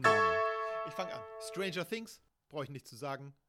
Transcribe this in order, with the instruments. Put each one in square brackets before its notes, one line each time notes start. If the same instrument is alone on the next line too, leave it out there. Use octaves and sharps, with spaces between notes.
[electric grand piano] A4 E5 C#6 E6 G#6 A6